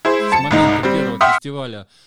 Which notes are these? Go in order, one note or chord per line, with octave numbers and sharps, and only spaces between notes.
E4 G#4 C5
A5 C#7
C2 G#2 D#4
G3 C4
E5 F#5 G5 C6 D#6 F6